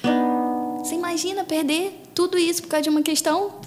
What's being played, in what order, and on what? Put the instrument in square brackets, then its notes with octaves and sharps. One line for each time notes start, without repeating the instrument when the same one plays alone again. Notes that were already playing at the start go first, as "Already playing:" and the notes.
[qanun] B3 D4 D#4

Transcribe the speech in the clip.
Você imagina perder tudo isso por causa de uma questão?